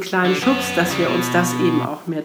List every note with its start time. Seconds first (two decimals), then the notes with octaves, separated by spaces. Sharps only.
0.25 D3
0.42 F#2 B3
0.91 C#3 G3
1.07 B2